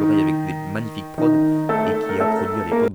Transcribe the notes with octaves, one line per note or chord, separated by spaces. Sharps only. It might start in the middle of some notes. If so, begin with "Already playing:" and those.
Already playing: D#3 D#4
D#3 D#4
A3 A4
A#4
A3 A4
A#3 A#4